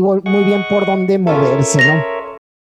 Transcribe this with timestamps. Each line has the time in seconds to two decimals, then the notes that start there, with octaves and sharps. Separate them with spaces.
0.26 G#4 D#5 F#5 C#6
1.27 C#4 F4 A4 A#4 C#5 E5
1.79 A#6 F7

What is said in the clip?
muy bien por dónde moverse, ¿no?